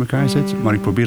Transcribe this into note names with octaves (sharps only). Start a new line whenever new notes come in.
G3